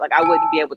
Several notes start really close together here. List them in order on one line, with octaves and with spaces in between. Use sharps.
E6 G#5 A5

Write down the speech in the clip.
Like I wouldn't be able